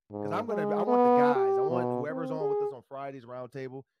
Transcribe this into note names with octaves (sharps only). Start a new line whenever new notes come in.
G#2
G#3
B3
G4
B2
C4
G#4